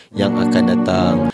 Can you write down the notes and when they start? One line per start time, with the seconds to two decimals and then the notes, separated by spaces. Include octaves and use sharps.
0.15 A#2 F#3 A#3 D4 F#4
0.89 F#2 D3 F3 A#3 C#4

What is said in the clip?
yang akan datang.